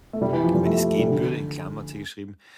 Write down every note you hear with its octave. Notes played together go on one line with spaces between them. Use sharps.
A3
G3
E3
F3
G3
A3
A3
A3
G3
D3